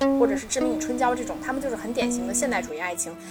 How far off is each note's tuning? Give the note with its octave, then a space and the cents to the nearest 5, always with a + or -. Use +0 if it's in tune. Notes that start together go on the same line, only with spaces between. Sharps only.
C#4 -25
D#4 +0
B3 -35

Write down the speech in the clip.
或者是《致命与春娇》这种，他们就是很典型的现代主义爱情。